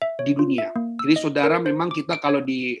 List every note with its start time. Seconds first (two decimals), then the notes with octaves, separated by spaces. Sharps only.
0.02 E5
0.19 C#5
0.39 F4
0.58 E5
0.76 A#3
0.99 E6
1.16 D#5
1.44 A#4
1.66 C5
1.91 D6
2.13 D7
2.29 C#5